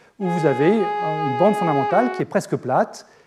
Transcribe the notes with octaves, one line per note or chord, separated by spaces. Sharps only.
G#4
G#4
F#4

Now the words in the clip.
où vous avez une bande fondamentale qui est presque plate